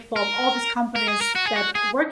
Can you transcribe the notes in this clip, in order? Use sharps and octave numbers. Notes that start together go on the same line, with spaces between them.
A#4
A#4
G#4
A#4
F#4
G#4
F#4
G#4